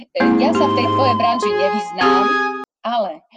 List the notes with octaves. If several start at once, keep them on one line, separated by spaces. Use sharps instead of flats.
G#2 A#3 C4 E4
G4 C6
G#4
C4 G4 G#4 G#5 D#6